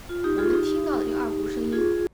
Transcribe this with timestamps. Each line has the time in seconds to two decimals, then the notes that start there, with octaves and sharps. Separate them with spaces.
0.09 F4
0.24 D#4 G4
0.38 F4 G#4
0.53 D#4 G4
1.72 F4 G#4